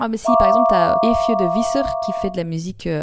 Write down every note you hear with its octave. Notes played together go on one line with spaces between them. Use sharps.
E5 F5 A#5 C#6 D6